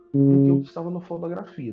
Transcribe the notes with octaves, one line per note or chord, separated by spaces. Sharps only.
C#3